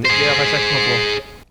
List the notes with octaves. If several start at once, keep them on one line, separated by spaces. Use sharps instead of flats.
G#4 C5